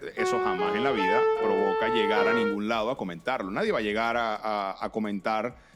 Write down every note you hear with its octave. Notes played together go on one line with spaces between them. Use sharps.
F#4
A2 E3 G#3 G#4
A4
A2 F#3 A#3 A4
C#3 F#3 A3 A#4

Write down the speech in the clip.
eso jamás en la vida provoca llegar a ningún lado a comentarlo. Nadie va a llegar a, a- a comentar,